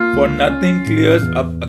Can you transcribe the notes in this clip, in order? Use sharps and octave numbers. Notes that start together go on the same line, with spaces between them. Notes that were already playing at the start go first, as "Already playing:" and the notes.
Already playing: A#3 F4
C#2
C#4
A2
E2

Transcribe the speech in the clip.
for nothing clears up a